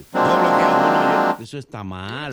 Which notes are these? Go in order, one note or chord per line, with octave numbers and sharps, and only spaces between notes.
F3 F#3 G#3 A#3 C4 D4